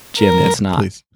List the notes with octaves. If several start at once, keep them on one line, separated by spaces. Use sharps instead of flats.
A#4